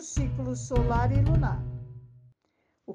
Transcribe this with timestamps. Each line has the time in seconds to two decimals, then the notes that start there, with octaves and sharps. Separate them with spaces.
0.17 B2
0.76 B2
0.95 A2
1.15 A2
1.26 C#3
1.35 B2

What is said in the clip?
ciclo solar e lunar. O